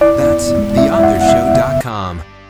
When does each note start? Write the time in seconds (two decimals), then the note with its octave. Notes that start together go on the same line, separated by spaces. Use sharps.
0.01 E4 D5
0.20 B3
0.40 B3
0.58 G#3
0.78 E4 E5
0.93 E4 E5
1.03 F#5
1.16 B3 F#5
1.29 E5
1.35 B3
1.54 C#3 E5